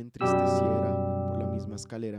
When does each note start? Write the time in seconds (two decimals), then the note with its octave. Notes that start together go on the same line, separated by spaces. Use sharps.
0.21 F#2 B2 G3 G4 E6